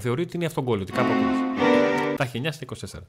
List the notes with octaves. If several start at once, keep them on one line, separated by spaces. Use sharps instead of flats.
A3 C4 D#4 F4 F#4
D3 B3 D4 G4 A#4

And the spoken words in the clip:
Θεωρεί ότι είναι αυτό γκολ, ότι κάπου ακούμπησε. Ε, Τα έχει 9 στα 24.